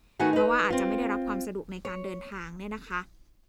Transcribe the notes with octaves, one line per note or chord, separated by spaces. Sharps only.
D#3 A3 B3 F#4 G#5
D#4 B4
C4 F4
C#5